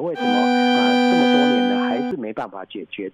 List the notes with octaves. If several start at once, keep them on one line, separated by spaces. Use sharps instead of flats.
B3 G5